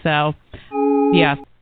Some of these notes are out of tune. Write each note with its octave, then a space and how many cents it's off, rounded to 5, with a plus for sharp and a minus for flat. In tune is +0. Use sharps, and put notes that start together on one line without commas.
C#4 +30 G#4 +30 G#5 -20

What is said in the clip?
So yeah,